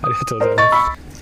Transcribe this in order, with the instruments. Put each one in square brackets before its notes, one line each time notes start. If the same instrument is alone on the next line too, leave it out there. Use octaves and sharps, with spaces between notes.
[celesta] D#6
[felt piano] A#4 C5
[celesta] D#5 C#6 [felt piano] A6
[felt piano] B5 C#6 [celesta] E6